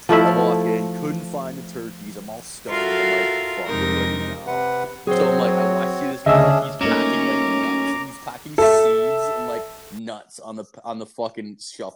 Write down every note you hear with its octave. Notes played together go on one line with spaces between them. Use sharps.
F3 A3 E4 E5
F4 F#4 A4 A#4 E5 F5
F2 C3 G#3 D#4 A#4 A#6
C3 B4 F#5
F#3 C4 F#4 G#4 C5 C#5
D2 C#3 C#4 D4 G#4 D#5 E5 E6
F#3 A3 A#3 C#4 D#4 A#5 D6 E7
A4 E5